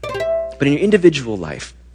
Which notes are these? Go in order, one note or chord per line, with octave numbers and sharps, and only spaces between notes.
D5
C5
G4
E5